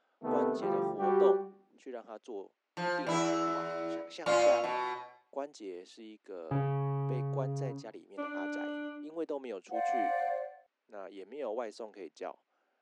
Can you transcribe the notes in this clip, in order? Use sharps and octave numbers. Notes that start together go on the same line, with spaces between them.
C3 D#3 A3 B3 A4
D2 F3 G3 G4
G3 F#4 G4
F3
E2 E4
A#2 C#4 F4
B2
C#3
D4
C5 D5 F5 F#5